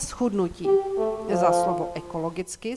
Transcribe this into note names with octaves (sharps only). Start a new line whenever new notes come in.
G4
A3
F3